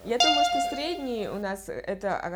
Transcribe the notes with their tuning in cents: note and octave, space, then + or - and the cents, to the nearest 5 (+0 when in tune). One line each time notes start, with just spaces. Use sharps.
F5 +10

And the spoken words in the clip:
Я думаю, что средний у нас это